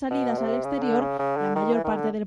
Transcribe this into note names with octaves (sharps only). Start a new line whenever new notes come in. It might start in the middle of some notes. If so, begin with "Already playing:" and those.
B2
C3
C#3
D3
C#3
C#3
D3
D#3
E3
D#3
D3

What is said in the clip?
salidas al exterior, la mayor parte del